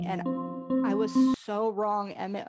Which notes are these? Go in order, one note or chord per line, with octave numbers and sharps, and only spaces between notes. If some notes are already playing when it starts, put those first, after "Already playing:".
Already playing: F3
C4
C4
C4